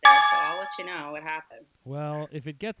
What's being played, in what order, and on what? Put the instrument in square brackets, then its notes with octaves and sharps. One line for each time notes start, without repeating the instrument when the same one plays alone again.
[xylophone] G#5 D6 G#6 A6